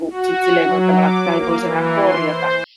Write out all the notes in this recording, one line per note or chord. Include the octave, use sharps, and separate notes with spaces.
F#4
F#3
D6
A#3
E3
C6
C5